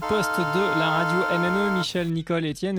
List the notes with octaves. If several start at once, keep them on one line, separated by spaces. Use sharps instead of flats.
D#4 A4 F5 C6 F6